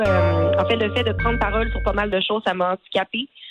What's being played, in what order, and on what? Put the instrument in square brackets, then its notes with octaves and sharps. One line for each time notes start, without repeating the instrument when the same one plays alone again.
[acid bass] F#2 [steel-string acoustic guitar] D5 [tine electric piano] D6 F6
[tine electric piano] G#1 G6 C#7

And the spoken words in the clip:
en fait, le fait de prendre parole sur pas mal de choses, ça m'a handicapé.